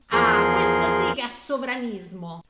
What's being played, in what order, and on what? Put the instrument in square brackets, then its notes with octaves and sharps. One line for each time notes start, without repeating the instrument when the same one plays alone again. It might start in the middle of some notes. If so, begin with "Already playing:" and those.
[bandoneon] E2 F3 G#4 A#4 C6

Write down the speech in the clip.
Ah, questo sì che è sovranismo.